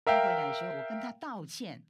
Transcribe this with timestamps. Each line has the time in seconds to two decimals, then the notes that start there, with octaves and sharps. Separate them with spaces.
0.07 A#4 E5 F5 G5